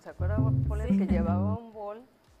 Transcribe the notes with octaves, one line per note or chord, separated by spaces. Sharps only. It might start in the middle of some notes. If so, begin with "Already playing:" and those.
F1
F1 A2 C3 C4
C#2
G3
C#2 G3 A3
G2